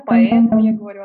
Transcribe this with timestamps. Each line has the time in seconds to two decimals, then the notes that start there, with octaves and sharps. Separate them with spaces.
0.11 A#3
0.31 A#3
0.52 A3